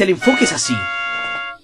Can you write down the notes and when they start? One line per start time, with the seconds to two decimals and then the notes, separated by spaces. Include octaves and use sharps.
0.21 B2 F#3 D#5 F#5
0.63 C#5 F5
1.04 A#2 F3